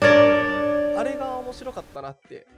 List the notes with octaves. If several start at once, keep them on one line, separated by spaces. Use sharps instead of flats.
D4 A#4 C#5 D5